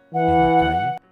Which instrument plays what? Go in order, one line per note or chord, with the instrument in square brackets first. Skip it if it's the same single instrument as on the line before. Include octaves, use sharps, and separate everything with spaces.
[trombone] E3 [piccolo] F#5